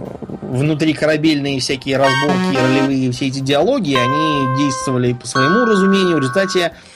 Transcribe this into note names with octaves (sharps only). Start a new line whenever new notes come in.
A#5 C#6 G6
F#3
C4 D#4
C5
C#6 E6 F#6 G6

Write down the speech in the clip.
внутрикорабельные всякие разборки, ролевые все эти диалоги, они действовали по своему разумению. В результате